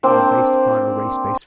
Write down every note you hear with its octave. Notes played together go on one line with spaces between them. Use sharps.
A#3 C4 D4 C5